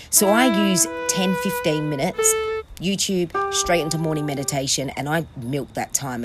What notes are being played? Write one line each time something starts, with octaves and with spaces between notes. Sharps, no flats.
E4
B4
A4
G4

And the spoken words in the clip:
So I use 10, 15 minutes. YouTube straight into morning meditation, and I milk that time.